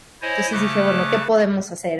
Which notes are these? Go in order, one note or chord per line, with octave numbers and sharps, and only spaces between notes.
E4 C5 C#5 D#5 G#5
C#3 A3 D6 F#6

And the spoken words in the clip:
Entonces dije, bueno, ¿qué podemos hacer?